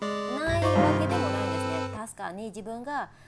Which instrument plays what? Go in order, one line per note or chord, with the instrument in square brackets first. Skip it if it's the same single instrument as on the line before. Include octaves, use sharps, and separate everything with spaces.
[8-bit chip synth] G#3 D5
[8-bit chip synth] B1 A#6 [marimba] G2
[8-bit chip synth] D#4 F4 [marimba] C5 C#6 D6
[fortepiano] G2 C3 D#3 [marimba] F5
[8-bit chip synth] C4 A4 B4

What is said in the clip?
ないわけでもないんですね。確かに自分が